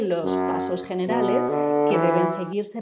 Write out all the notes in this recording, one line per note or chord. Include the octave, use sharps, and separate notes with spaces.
F#2
B2
D3
E3